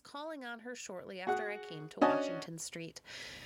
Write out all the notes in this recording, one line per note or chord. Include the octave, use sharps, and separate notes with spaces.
F#4 G#4 F#5
C#4 D4 F#4 D#5 G#5 A5